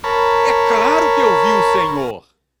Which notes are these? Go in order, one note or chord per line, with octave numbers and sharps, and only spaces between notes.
A#4 C#5 A5 B5